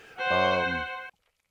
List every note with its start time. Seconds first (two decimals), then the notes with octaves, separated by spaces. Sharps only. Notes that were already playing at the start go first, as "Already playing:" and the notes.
0.18 C5 F#5